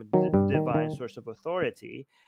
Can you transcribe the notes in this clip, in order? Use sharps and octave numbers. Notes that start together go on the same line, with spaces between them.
D#3 F#3
G2 G3
D#3
D#3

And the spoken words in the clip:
a d- divine source of authority